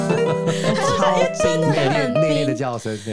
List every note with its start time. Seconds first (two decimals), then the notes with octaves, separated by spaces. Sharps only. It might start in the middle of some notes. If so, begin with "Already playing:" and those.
Already playing: E3 G3 A#3 E5
0.09 A4
0.17 A#4
0.26 B4
0.64 C5
0.83 C#5
1.02 D5
1.21 E5
1.40 D#5
1.77 E5
1.95 E5
2.15 D#5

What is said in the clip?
还是因为真的很冰的叫声，